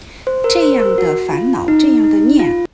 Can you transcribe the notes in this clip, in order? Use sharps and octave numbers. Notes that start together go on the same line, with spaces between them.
C5
A#4
C5
A#4
F#4
F4
D#4
D#4
F4